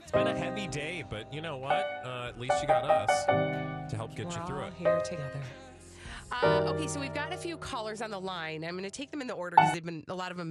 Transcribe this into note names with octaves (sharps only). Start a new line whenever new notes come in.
C3 G3 C4 D#4 C5 D#5
D5 F#5
D5 F#5
D#5 G5
D#5 G5
D5 F#5
C3 D#3 G3 C4 D5 F#5
C5 D#5
F#2 D#3 G3 A#4 D5
D#3 F#5 A5